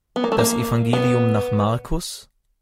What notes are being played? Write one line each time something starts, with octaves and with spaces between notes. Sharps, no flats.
B3
A#3
A3
A#3
B3